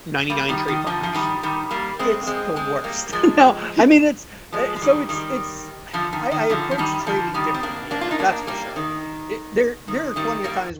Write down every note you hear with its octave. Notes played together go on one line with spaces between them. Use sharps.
G3 A#3
D#3 G3
D#3
D3 F3
F3
D#3 G3
D#3 G3
G3 A#3
G#3 C4
A#3
G#3 C4
G#3 C4
G3 A#3
F3 G#3
F3 G#3
F3
D#3 G3
D#3 G3
D3 F3
D#3
D#3
D3 F3
F3
D#3 G3
D3 F3
D#3 G3
C4
A#3 D4
A#3 D4
F4
D#4
A#3 D4
G3 A#3
D#3
D#3
D#3 G3
G3 A#3